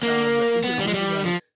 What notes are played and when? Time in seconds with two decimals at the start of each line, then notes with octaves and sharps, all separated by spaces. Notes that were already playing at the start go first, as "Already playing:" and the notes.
0.03 A#3
0.64 B3
0.79 G3
0.87 G#3
0.94 G3
1.25 F3